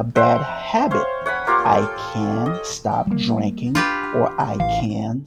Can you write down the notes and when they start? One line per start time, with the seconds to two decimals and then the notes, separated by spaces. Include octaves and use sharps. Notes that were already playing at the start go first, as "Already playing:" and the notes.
0.15 C5 E5 F#5 G5
0.91 C5 C#5 F5
1.26 C#5 F#5 G#5 B5
1.47 A#3 F4 G4 F5
1.72 G4 A4
2.46 D#5
3.07 G3 A#3
3.75 D4 F4 G4 B4
4.60 A1 E3 F5